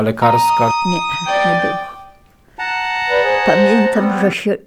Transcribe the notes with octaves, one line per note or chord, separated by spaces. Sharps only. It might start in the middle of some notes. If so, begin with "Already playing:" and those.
A#5 D#6
D5 G5
F#5 A5 A#5
B4 D5
G#4 C5
G#4
G3 B3 C4